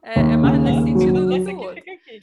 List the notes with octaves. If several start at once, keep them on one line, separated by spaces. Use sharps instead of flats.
D#2
C#3
D#2
F#3